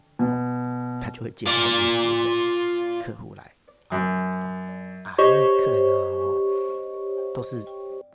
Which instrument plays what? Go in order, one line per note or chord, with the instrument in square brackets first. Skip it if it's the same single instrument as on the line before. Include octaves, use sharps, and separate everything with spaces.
[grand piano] B2
[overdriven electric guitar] F4 D5
[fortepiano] F#2
[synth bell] G4 C5 C#5 D#5 C#6